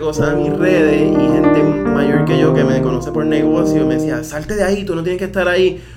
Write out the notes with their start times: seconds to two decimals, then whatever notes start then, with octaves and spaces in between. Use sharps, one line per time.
0.15 D3 A#4
0.29 A#4
0.44 G3
0.58 D#3 F4
0.72 G3
0.86 F4
1.00 G3
1.15 D4
1.29 F4
1.44 D4
1.57 G3
1.71 G3
1.85 D3 A#3
2.00 A#3
2.13 D#3
2.28 C3 F4
2.42 D#3
2.56 A#3
2.71 D#3
2.86 F4
2.99 F4
3.14 D#3 A#3
3.28 F4
3.41 A#3
3.56 G3